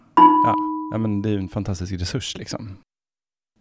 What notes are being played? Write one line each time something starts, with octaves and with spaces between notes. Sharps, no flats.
D#4 B5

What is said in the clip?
ja, ja men det är en fantastisk resurs liksom.